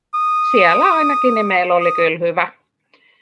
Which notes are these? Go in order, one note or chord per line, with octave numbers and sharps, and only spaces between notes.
D#6
D#6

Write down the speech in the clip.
siellä ainakin niin meillä oli kyllä hyvä,